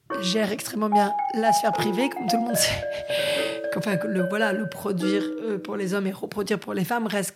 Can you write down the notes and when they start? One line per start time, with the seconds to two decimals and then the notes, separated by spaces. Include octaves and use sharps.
0.10 E4 G#4 C#5 C#6
0.92 G#5
1.19 G5
1.46 G#5
1.73 F4 A4 C5 A5
2.01 A#5
2.16 F#5
2.28 F5
2.49 D5
2.55 D#5
2.83 D5
3.10 D5
3.19 C#5
3.27 D5
3.37 E4 A4 C#5
3.64 D5
3.92 D5
4.19 C#5
4.42 C#5
5.00 D#4 G#4 B4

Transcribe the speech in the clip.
gère extrêmement bien la sphère privée, comme tout le monde sait enfin le voilà le produire euh, pour les hommes et reproduire pour les femmes reste